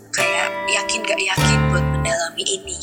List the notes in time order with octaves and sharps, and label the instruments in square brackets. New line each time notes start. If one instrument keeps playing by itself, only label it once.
[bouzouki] G3 E4
[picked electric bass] D2 D3 [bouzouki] A2 C4 A#5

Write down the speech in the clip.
Kayak yakin gak yakin buat mendalami ini.